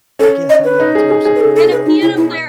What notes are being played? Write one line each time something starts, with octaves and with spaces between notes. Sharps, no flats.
C#4 A4
D#5
B4
D#4
G#4
G#4
G#4
B4
A4
A4
B4
D#4
E4
E4